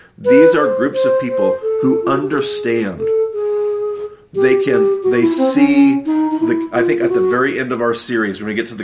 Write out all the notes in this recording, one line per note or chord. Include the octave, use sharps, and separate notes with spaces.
B4
C5
C5
C5
A4
F4
F#4
G4
G#4
A4
G#4
G4
G4
F#4
E4
C4
C#4
C#4
D#4
D#4
E4
F4
F4
F#4